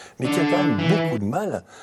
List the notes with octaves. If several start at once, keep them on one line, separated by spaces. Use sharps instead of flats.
D3
E3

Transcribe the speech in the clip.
mais qui a quand même beaucoup de mal